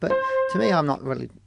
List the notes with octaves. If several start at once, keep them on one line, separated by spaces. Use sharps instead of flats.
C5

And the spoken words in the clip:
But to me, I'm not really